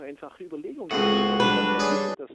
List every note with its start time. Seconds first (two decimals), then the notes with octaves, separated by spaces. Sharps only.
0.91 C#2 A2 G#3 C4 F#4
1.40 F#3 G3 D4 B4
1.79 G3 D4 G#4 C#5